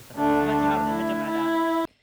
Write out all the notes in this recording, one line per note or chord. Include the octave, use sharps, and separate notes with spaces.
D2 D3 A3 D4
D4
E4
E4